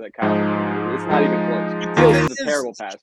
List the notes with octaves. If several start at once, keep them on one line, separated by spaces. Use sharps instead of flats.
G#2 F3 G#3 D#4
F3 G#3 D#4
D#2 D#3 A#3 F4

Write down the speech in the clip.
that Kyler Murray is. It's not even close. Fields is a is, terrible passer.